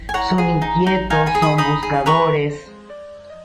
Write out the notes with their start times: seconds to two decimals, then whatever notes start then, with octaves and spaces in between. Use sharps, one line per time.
0.09 G#5
0.14 C#5 F#5 A#5
0.38 G#4
0.62 D#4
0.87 D#4
1.10 D#4 F5 G#5
1.26 G#5 B5
1.35 G#4
1.42 B5 D#6
1.58 D#4 B5 D#6
1.83 G#4
2.06 B4 A#5 C#6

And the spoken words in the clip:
Son inquietos, son buscadores,